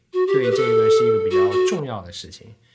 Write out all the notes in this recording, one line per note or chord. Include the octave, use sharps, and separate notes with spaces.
F#4
G4
B4
G4
A4
F#4
F#4